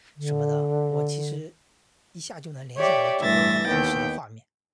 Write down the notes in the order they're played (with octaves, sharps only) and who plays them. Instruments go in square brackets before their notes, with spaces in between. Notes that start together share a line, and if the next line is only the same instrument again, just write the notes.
[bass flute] D3
[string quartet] G4 C#5 D5 E5 G5
G2 E3 A3 E5 A6 A#6
D#2 B3 G5